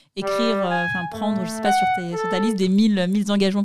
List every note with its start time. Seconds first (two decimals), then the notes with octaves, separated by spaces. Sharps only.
0.23 G3
0.71 G#5
1.13 A3
1.64 F#5
2.13 A4